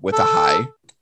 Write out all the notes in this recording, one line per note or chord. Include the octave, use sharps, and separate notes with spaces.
A4